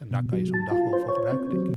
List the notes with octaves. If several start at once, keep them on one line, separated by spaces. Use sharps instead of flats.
B2
F#3
A5
F4
C5
C#5
C4
F#3